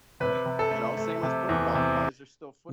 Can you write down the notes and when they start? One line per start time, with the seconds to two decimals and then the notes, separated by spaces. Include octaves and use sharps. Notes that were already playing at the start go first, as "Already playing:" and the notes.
0.20 C3 B4
0.46 C3
0.59 A4
0.71 A3
0.98 A3
1.23 C3
1.49 E2
1.75 C3